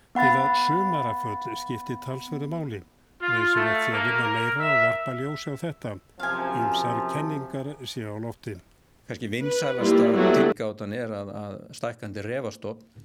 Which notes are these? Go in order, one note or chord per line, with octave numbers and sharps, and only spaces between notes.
B3 F#5 B5 A6
F4
A3
A#3
A#4
E5
F#2 C3 F3 F5 G#5
B4
G3 A#3 E4 F4
F#3 G3 A3 B3 E4 F#4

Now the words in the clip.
til að sumaraföll skipti talsverðu máli. Nauðsilegt sé að vinna meira og varpa ljósi á þetta. Ímsar kenningar sé á lofti. Kanski vinsælasta tilgáttan er að, að stækandi refastopp